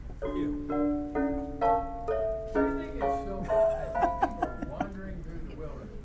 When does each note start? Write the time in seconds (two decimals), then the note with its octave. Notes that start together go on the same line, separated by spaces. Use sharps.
0.22 D4 F#4 A4 C#5
0.69 D4 F#4 A#4 D5 F#5
1.15 C#4 E4 A4 D5 F#5
1.61 A#4 C#5 F5 A5 C#6
2.08 A4 C#5 E5
2.55 C#4 E4 G#4 B4 D#5
3.01 G#4 C#5 F5 G#5 C#6
3.48 G#4 C#5 E5 A5 C6
3.95 C5 F5 G#5 B5
4.41 B4 D#5 G5